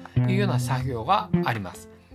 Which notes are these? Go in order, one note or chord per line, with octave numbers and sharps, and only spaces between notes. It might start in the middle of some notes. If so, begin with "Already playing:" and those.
B2
F3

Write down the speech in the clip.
いうような作業があります。